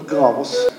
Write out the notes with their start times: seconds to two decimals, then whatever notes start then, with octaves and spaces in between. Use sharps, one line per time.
0.10 C#5
0.52 B4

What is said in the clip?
grave oss